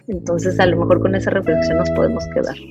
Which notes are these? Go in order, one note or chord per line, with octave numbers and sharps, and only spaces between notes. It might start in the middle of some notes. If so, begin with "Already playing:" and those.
A1
E2 E5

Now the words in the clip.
Entonces, a lo mejor con esa reflexión nos podemos quedar.